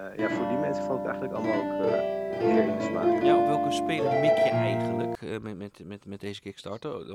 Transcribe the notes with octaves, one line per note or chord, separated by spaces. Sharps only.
E4
F2 C#3 G3 D4
D4
E4
D4
A4
E4 G4
G4
G2 D3 A3 F4 A4
E4 G4
D4
C#4 E4
G4
F4
E4
D4 F4
A4 C#5
F5
E5 G5
E5 G5
E5 G5
A#2 F3 A#3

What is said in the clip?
ja, voor die mensen valt het eigenlijk allemaal ook weer in de smaak. Ja, op welke spelen mik je eigenlijk uh, met, met, met, met deze Kickstarter?